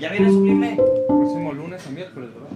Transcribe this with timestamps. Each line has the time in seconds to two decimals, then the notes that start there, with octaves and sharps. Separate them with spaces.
0.18 G3
0.49 D4
0.78 C5
1.09 D4